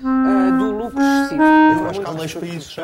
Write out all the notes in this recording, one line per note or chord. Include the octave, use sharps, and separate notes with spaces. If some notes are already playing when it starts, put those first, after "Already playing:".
C4
C#4
D#4